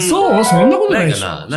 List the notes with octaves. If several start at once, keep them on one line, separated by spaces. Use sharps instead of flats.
A#4
E5
B5
F#5
C5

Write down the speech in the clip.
そう？そんなことないでしょ。なな？